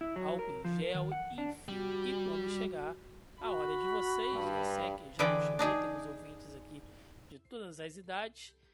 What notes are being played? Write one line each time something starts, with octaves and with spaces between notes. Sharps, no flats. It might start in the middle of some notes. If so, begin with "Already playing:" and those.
E4
F#3
A#4
F3
A#4
D#3
F#5
D4
G3 F#4
F#4 B5
G2
D3 E3 G#4 B4 D5 G5
D4 D#4 G#4